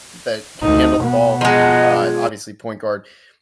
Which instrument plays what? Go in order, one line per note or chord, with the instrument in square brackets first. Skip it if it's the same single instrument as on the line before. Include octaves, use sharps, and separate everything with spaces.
[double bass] D2 D#4
B2 B3
[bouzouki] F3 G#3 [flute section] D#5 F#5 A#5